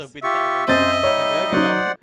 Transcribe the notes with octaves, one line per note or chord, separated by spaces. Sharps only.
F4 G4 E5 C#6
F#2 C4 C5 D#5 A6
G3 D#4 C#5
F#3 D#4 C5 D5 F#5